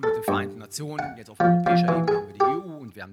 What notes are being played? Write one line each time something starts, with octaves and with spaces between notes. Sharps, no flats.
A4
G2
F#5
F3
F3
E3
G#4
G4